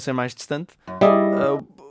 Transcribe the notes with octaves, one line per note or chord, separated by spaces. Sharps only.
F#2
G3 E4 G#4 D5 D#5